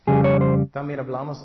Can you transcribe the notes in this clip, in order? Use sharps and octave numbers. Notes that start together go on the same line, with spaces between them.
F2 C#3 G3 G#4
C#5
C5